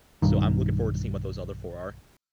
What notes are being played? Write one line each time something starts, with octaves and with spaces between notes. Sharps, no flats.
B1 G2 D#3